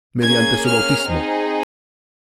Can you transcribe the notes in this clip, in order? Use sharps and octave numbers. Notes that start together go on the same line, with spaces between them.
A#3 C#4 G#4 G#6
F6
C4 D#4 G#4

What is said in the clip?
mediante su bautismo.